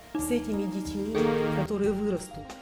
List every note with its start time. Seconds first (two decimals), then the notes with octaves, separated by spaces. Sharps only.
0.15 D#4
1.15 D#3 A#3 G#4 A4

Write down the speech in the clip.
с этими детьми, которые вырастут,